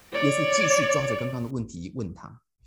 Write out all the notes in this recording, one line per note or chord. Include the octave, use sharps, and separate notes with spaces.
C#5 D5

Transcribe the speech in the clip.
耶稣继续抓着刚刚的问题问他。